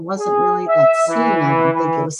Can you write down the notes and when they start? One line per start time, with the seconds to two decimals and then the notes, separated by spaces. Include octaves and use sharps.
0.19 G#4
0.68 E5
1.08 E3
1.73 E3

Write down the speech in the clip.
wasn't really that scene. I don't think it was